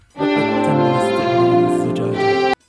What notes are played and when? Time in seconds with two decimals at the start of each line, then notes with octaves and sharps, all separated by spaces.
0.18 D4 G4
0.35 A2
0.52 C4
0.68 A2 F4
0.84 C4
1.00 G3
1.17 C3
1.33 F3
1.50 D4
1.66 F3
1.83 A3
1.99 C3
2.15 G4 A4
2.31 C4